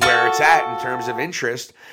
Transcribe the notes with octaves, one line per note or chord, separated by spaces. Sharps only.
F4 F#4 A4 C#6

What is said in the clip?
where it's at in terms of interest,